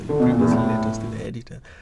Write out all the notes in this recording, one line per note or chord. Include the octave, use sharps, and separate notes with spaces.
D3
B2
A#2
E2
A2